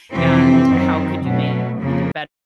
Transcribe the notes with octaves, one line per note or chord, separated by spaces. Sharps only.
F2 C3 E3 C4
F#2 D#3 F#3
B2 F#3 A3
F2 C#3 F3 A#3